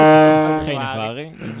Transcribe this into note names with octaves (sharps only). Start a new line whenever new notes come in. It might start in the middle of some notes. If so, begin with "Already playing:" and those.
Already playing: D#3